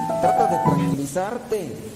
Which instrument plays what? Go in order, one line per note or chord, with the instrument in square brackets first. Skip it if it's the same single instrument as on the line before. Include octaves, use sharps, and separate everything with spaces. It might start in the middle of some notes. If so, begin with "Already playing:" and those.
Already playing: [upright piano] G2 E3 G5 A5
E5
F#5
G5
A5
F#2 E3 B5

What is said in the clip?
Trata de tranquilizarte.